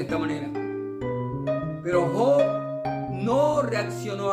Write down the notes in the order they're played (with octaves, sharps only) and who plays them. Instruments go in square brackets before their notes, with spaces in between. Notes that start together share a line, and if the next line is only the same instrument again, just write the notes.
[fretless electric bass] A2 [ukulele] D4
[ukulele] G4
[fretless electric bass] B2 [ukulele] B4
[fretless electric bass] C#3
[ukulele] D#5
[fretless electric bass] D#3
[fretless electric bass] C#3 [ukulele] B4
[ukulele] D#5
[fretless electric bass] C#3 [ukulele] G5
[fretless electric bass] C3
[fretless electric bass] C3 [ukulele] A#5
[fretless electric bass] B2
[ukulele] F4